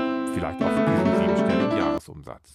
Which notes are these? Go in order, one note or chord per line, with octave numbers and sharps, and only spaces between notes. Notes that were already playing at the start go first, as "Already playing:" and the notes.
Already playing: C4 E4
A3
B3
A3
E3
F#3
A3
G3
G3
A3
C4
D4
E4
D4